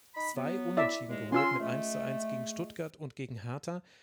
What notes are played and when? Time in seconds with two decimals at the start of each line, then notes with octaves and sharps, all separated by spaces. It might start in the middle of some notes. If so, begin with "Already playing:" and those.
0.15 D#4 B5
0.35 F#3 B3
0.77 E4 D5 E5
1.09 D#2 G#3
1.32 C#4 F4 G#5 C6 E6
1.60 G#3 A3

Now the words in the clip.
zwei Unentschieden geholt mit 1 zu 1 gegen Stuttgart und gegen Hertha